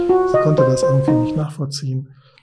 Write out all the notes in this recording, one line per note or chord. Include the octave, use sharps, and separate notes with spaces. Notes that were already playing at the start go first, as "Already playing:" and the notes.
Already playing: F4
F#4
D#5
C5
C5
D#4